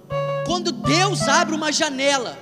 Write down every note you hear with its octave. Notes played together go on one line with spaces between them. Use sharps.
D3 C#5
G#3 B3
D3 D5
G#3 B3 E5